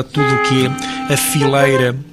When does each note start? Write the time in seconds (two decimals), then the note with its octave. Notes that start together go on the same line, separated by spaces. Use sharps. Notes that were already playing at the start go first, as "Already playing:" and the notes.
0.16 C4 G#4
1.40 A4
1.60 C5
1.72 C5